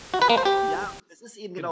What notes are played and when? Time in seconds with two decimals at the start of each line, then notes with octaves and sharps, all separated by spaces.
0.14 F#4
0.22 B4
0.30 A#3
0.37 C5
0.45 G4